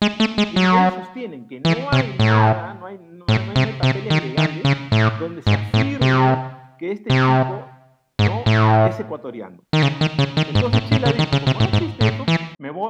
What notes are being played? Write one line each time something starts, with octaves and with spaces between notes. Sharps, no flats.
G#3
A3
G#3
F#3
E3
C3
A2
A2
C3
C3
D#3
D#3
C#3
A2
G#2
A2
C3
C3
G#2
A2
D#3
C#3
D#3
C#3
D#3
G#2
A2
A2
C#3
D#3
C#3
C3
A2
G#2
A2
E3